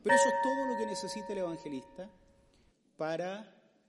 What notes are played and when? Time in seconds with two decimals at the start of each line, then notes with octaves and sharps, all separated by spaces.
0.09 C#5 A#5 A6 A#6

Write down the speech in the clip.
Pero eso es todo lo que necesita el evangelista para,